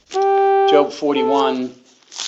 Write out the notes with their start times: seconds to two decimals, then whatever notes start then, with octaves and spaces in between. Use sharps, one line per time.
0.15 G4
1.16 A4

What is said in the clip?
Job 41.